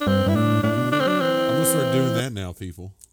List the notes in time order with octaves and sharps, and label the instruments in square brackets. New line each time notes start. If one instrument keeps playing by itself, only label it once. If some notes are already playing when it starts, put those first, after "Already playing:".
[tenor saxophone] D4
[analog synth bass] G2 [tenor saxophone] C4
[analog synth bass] G2 [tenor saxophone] E4
[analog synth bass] A2 [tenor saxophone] D4
[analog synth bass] A2 [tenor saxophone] D4
[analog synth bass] B2
[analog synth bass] D3 [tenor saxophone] D4
[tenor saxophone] C4
[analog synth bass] F#3 [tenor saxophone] D4
[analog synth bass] E3 [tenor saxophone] C4